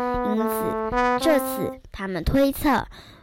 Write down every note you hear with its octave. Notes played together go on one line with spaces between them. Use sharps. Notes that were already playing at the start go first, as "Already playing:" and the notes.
Already playing: B3
A3
B3
C4